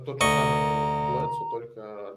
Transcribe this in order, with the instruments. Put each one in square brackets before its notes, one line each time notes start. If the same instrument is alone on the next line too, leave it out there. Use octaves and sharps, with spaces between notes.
[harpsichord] D2 D#5 C#6 [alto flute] A#5